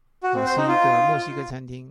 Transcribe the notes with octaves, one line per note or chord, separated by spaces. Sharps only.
F#4
C4
C5
D#4
F4